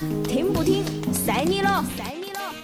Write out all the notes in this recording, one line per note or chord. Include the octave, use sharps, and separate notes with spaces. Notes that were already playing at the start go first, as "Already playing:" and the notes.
Already playing: D#3
G#3
B3
D#3
D#3
G#3
F#2
D#3
F#3
F#2
F#2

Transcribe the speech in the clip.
听不听随你了，随你了。